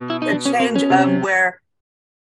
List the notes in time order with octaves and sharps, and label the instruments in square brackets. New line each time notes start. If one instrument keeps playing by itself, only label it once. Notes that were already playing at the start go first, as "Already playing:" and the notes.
Already playing: [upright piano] B2
[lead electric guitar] E4
D#4
D4
C#4
C4
C#4
[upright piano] C3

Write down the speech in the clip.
a change of where